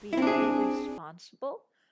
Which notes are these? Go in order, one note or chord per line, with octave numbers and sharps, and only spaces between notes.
C4 D4 E4 G#4